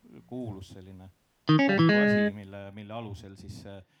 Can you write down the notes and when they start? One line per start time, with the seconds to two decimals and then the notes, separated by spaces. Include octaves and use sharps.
1.49 D#3
1.59 C#4
1.69 G3
1.79 E3
1.89 G#3